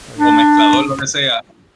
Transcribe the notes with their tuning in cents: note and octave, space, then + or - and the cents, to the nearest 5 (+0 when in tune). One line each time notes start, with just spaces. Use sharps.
D4 +15